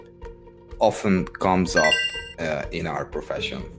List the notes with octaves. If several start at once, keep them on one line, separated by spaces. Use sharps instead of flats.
G6
B6
F7